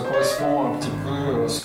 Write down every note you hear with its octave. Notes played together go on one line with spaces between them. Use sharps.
C5
C#5
D5
D#5
D3 E5
G#1
D3